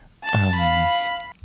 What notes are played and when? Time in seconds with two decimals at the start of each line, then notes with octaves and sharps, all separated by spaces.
0.24 A5
0.55 F5 B5